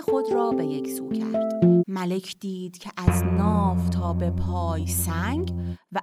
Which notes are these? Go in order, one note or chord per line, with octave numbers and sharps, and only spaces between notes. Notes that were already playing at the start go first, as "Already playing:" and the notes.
A4
G4
C4
A3
E5
F3
F2 F3 F#3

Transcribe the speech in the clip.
خود را به یک سو کرد. ملک دید که از ناف تا به پای سنگ و